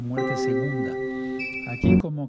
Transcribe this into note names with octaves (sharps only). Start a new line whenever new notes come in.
C4 G4 B6
D7 E7
F#2 A#2 F#3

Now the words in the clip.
muerte segunda. Aquí como